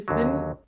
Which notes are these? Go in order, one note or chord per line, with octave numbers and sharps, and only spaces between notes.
D#2 D3 F#3